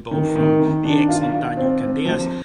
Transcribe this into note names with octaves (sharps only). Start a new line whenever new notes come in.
D#3
D#3
D#3
D4
F4
F4
C4
C4
F3